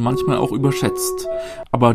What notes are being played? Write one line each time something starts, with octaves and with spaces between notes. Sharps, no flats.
F#4
F#4
E5